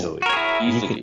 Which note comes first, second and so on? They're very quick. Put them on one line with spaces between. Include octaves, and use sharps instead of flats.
F#4 A#4 C#5 G#4 E4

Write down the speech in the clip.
Easily. Easily.